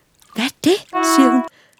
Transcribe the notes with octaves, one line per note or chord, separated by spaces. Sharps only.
E4 F#4